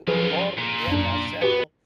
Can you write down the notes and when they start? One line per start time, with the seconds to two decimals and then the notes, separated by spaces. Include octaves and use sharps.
0.08 F#2 F3 F4 G#4 B4
0.58 A#2
0.87 F#2 D4
1.42 B3 F#4 G4 B4